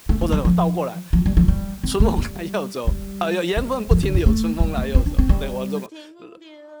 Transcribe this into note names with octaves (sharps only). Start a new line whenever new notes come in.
A3
A3
G3
F3
F3
G3
F3
G3
C4
A3
G3
G3
G3
F3
D3
G2
A3
G3
A3
C4
D4
C4
G3